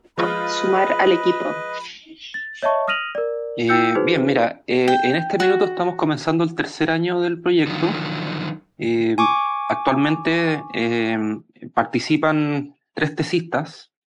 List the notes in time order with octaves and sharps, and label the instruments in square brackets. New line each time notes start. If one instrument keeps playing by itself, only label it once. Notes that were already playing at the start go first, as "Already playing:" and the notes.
[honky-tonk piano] F3 G#3 F4 [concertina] B4 D#5 [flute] B5
[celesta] A6
C#5 D#5 E5 A5 C#6
D#6 F6 A#6 D#7 F7 F#7
A#4 D5
E4 G5 E6 G6 C#7
D#4 F#4 G#4 B4 C5
[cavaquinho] G5
F#4
[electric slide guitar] D3 D#3 F3 F#3
[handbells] G#5 C#6 D6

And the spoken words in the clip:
sumar al equipo? Eh, bien, mira, eh, en este minuto estamos comenzando el tercer año del proyecto. Eh, actualmente participan tres tesistas,